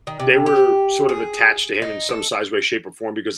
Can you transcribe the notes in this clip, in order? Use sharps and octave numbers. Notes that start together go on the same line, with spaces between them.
D#3
C3
G4
G#4
D#4
A4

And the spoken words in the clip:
they were sort of attached to him in some size, way, shape, or form because